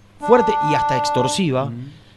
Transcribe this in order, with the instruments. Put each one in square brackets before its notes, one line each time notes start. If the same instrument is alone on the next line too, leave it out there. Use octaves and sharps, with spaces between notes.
[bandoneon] D4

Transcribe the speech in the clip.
fuerte y hasta extorsiva,